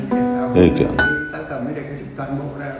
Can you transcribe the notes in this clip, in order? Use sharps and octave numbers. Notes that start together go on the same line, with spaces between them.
B3
F#6